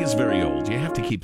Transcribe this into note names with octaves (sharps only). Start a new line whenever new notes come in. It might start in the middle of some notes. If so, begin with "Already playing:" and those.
Already playing: C#4 D#4
F4
F4